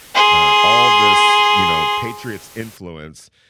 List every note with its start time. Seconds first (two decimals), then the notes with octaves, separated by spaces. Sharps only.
0.15 G#4 C6